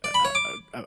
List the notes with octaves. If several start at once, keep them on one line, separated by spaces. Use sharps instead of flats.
D5
B5
C#5
D6